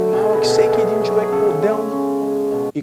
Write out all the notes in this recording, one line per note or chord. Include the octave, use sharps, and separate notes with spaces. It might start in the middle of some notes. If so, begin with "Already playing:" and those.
Already playing: D3 A3 B4
B2 G#4
B4
B2
A4
A3 G#4
F#3
G#4
C#3 A4
G#3
C#4
C#3 C#4
G#3
B2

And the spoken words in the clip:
малък всеки един човек по-отделно и